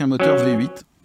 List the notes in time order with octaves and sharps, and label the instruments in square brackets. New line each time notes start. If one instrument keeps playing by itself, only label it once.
[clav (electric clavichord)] F#3 C#4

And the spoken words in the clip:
un moteur V8.